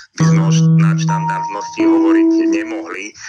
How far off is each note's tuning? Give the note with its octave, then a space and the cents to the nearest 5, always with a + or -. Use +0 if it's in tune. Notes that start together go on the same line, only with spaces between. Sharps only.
E3 -35
A#5 +5
E4 -10